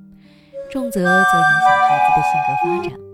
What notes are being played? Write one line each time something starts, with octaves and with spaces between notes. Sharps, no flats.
C#5
F#5 D6 G6
D5 B5 D6
G#5
F4